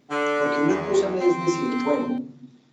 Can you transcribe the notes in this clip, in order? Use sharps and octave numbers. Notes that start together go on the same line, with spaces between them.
D3
E2
C4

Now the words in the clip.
porque una cosa es decir, bueno,